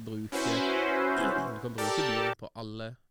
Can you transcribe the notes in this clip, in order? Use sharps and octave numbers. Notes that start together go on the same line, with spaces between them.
C#4 E4 F#4 B4 C5
G4 A4 A#4 D5 A5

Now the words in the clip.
bruke Du kan bruke bilen på alle